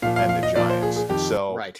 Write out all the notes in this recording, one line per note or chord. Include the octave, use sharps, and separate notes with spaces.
A#2 F3 F5
F5
F5
D#5
A#2 F3 D5
C5
G#4
G#4
F2 D#3 G4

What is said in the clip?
and the Giants. So right.